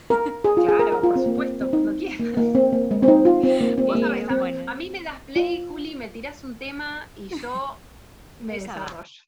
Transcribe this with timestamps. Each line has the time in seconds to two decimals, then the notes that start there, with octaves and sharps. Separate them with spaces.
0.10 A#4
0.44 G#4
0.57 F4
0.69 G#4
0.79 A#4
0.92 A#4
1.03 F4
1.16 C4
1.26 A#3
1.38 C4
1.61 C4
1.73 D#4
2.20 A#3
2.37 A#3
2.55 C4
2.72 A#3
2.91 G#3
3.03 C4
3.08 D#4
3.25 F4
3.43 C4
3.61 A#3
3.78 C4
3.95 A#3
4.30 C4
5.36 F4